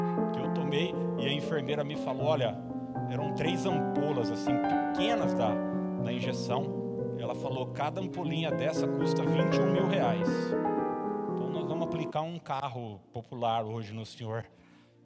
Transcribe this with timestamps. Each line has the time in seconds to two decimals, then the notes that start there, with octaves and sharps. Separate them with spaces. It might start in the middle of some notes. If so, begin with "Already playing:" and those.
Already playing: F3 G#4
0.18 A3
0.43 F3
0.68 F3
0.82 B4
0.93 F3 A#4
1.18 A3 C#5
1.43 A3 D5
1.69 A3 C5
1.94 C4 C#5
2.19 B2 D#5
2.44 B2 F5
2.70 C4
2.95 B2 G5
3.21 G3 G#5
3.46 C4 G5
3.70 G3 F#5
3.96 D4
4.22 D4
4.47 D4 F5
4.64 G5
4.71 D4 F#5
4.97 D4 C#5
5.10 C#5
5.23 F#3
5.35 C#5
5.47 D4 D5
5.73 F#3
5.98 B2 D5
6.23 A#3 C5
6.49 G3
6.74 A#3
6.92 A#4
6.99 B2 B4
7.24 D#4 C5
7.43 B4
7.50 B2 C5
7.75 D#4
8.01 C#3
8.25 E3
8.50 E3 C5
8.76 C#3 B4
9.01 E3 A#4
9.26 E3 A#4
9.39 C5
9.52 C#3 C#5
9.77 G#3 C5
10.02 F3 B4
10.21 B4
10.27 B3 A#4
10.52 D#4 A4
10.65 G#4
10.77 B3 G4
10.90 G#4
11.04 G#3
11.28 F3 F#4
11.54 D#4 F4
11.70 E4
11.79 B3
11.87 F4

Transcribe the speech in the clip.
que eu tomei. E a enfermeira me falou: olha, eram três ampolas, assim, pequenas da, da injeção. Ela falou: cada ampolinha dessa custa 21 mil reais. Então nós vamos aplicar um carro popular hoje no senhor.